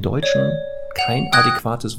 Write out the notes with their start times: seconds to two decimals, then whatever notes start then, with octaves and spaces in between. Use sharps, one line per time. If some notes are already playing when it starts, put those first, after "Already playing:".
0.23 C#5 D5
0.99 F#5 F7
1.32 G5 D#6 F#6 G#6 A#6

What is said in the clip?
Deutschen kein adäquates